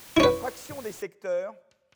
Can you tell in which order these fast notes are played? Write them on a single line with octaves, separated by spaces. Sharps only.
E4 C#4 B4